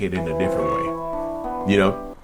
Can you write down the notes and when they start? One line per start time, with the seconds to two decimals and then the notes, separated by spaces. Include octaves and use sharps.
0.16 E3
0.43 C4
0.59 C#6
0.86 E4
1.13 D4
1.44 B3
1.61 C6
1.87 G4